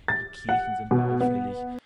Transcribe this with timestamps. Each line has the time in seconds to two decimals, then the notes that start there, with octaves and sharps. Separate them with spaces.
0.08 A6
0.49 F#5
0.91 B2
1.21 B3